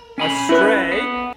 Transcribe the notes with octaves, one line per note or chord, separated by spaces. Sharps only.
C#4 G#5 B5
E4 B4
B3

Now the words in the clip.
astray